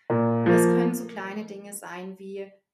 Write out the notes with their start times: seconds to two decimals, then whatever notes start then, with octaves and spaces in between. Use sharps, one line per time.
0.10 A#2
0.46 F3 A#3